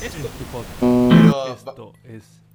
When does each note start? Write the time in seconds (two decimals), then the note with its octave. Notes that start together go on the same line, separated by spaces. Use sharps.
0.82 B2
1.11 E3 F3 A3